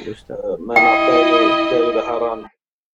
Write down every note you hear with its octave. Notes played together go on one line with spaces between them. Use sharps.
E4 D#5 G5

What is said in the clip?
Eh, Men att det är ju det, är ju det här